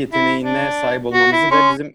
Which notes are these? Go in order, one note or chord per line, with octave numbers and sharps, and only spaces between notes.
E4
D4
F#4
E4
C#4 C6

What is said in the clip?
yeteneğine sahip olmamızı ve bizim